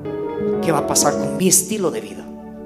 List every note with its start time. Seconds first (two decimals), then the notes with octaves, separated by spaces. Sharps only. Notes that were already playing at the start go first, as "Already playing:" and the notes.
0.05 D#4 G#4
0.23 A#4
0.29 G#4
0.40 G#3
0.53 F#4
0.58 C#5
0.77 D#4 E4
0.95 A#4
1.01 C#4
1.13 G#3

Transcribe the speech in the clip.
¿Qué va a pasar con mi estilo de vida?